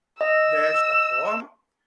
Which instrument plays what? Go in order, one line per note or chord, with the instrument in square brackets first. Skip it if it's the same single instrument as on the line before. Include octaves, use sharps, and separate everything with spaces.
[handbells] D#5 [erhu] E6